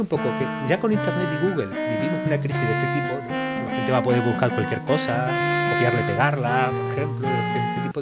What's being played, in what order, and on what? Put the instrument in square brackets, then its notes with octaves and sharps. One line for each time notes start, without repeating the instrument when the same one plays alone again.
[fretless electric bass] D#3 [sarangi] A3
[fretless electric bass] D#3
G3
[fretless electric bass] C3 [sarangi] D4
[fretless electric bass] G3
G3
[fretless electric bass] B3 [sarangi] D#4
[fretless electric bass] F#3
C#3
[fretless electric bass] C#3 [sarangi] F4
[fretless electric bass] B3
B3
[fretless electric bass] D#3 [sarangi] C4
[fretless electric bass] A3
[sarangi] C4
[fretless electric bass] A3
[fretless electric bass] A3 [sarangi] B3
[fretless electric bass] F#3
[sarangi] B3
[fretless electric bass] D#3
[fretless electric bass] B3 [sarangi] C4
[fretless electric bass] D3
[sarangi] F4
[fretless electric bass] D3
G3
D3
D3
[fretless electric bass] A#3 [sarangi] G4
[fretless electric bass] A#2
A#2
[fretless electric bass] F3 [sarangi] G#4
[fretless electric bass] A#3
F3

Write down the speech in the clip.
un poco que ya con Internet y Google vivimos una crisis de este tipo, ¿no? La gente va a poder buscar cualquier cosa, copiarle, pegarla, por ejemplo, este, este tipo